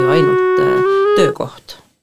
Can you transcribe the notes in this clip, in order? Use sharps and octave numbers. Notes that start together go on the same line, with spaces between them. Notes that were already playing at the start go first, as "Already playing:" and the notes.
Already playing: F#4
G4
G#4